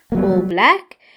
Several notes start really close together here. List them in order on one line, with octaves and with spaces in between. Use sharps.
A#3 F#3 G3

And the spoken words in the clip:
all black,